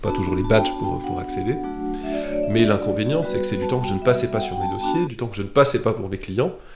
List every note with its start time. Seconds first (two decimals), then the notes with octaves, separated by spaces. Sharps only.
0.05 B3 D4 F#4 A5
0.44 A5
0.57 G5
0.70 A5
0.84 G5
1.04 F#5
1.24 F#5
1.63 F#3 A3 D4 F#4
2.03 E5
2.13 D5
2.24 C#5
2.33 D5
2.43 E5
2.63 D5
3.22 G3 B3 F#4 B4
3.62 A5
3.82 G5
4.02 E5
4.33 G5
4.42 F#5
4.52 G5
4.61 A5
4.72 G5
4.81 B3 D4 F#4 A5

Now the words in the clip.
pas toujours les badges pour, pour accéder. Mais l'inconvénient c'est que c'est du temps que je ne passais pas sur mes dossiers, du temps que je ne passais pas pour mes clients